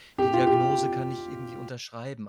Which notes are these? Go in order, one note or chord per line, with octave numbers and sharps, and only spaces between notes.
G4
F4
G4